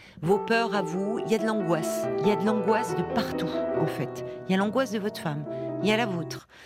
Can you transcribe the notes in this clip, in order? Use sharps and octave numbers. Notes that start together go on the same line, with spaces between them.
G4
F#3 A4
G4
D#3 A4
G4
A3 F#4
E4
A3 F#4
E4
B2 G4
A4
G3 B4
A4
E2 F#4
C4
B3 D#4
E4
G4
B2 F#4
B2
F#2
A3
C3 E4
E4
D#4
F#4
C3 E4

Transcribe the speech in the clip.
vos peurs à vous. Il y a de l'angoisse. Il y a de l'angoisse de partout, en fait. Il y a l'angoisse de votre femme. Il y a la vôtre.